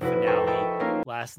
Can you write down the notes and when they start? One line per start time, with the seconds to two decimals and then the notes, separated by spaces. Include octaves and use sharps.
0.01 F1 E4 F#4 B4
0.26 A4 A#4 C5 E5 G5 C#6
0.47 D#5 E5 G5 A5 B5 C#6
0.80 A#3 C#4 D#4 F4 A#4